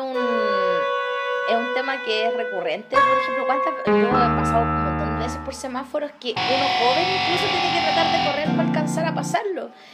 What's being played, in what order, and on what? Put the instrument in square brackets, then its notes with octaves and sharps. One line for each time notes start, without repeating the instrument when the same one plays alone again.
[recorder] B4 [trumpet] C#5
[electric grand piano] C5 C#6 G#6
G#3
D#2 E6
[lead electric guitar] C4 F#4
[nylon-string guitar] D3 F3 A#3 C4 E4